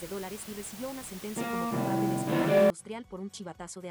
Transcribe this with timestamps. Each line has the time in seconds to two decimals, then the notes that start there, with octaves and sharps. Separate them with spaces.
1.37 A#3
1.71 C2 A2
2.27 D3 E3 A3 B3 C5
2.46 G#3 F#4 D5